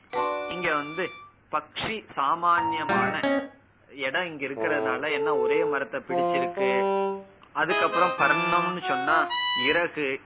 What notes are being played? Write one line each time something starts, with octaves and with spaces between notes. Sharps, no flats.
D4 F#4 B4 F#5 A5 C6 D6
A1 A#5
C#2 A#2 G3
D#5 E6 C#7
C4 C#4 D#5 G#6
A2
A4
F3
G3
E4 G#4 D#5
C4 C5 D#5
E3 A5 D6
F#4
F4
B5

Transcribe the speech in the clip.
இங்க வந்து பக்ஷி சாமான்யமான இடம் இங்க இருக்கிறதுனால என்ன ஒரே மரத்தை பிடிச்சிருக்கு. அதுக்கப்புறம் பர்ணம்னு சொன்னா இறகு.